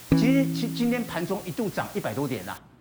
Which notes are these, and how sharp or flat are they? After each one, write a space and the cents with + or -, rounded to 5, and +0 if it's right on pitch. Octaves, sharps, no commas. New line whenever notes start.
E3 -5 C#4 -40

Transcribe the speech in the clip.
今天今今天盘中一度涨一百多点了，